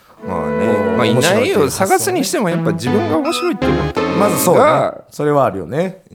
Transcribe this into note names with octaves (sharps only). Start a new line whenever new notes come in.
A3 B4
E3
G#2 B3 A4
D#6 E6
D2 D#3 C4 F4 G#4
C4 C#4 D#4 A4